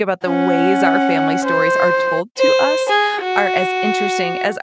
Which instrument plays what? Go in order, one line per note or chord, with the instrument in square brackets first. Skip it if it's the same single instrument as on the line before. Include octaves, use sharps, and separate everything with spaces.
[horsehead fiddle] C#4 F#5
C5
[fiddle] C5
G#4
F#4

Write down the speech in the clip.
about the ways our family stories are told to us are as interesting as